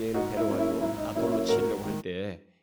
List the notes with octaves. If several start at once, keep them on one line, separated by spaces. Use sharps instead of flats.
G#2 D#4 F#4
E4
F#3 A#3 C#4
E4
G#2 E4
D#4
F#3 A#3 C#4 E4
E4
G#2 F#4 A#4
D#3 G#3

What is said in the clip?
여인을 데려와가지고 다 돌로 치려고 할때